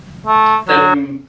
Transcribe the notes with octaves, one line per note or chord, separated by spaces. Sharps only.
A3
F#3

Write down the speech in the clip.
ten,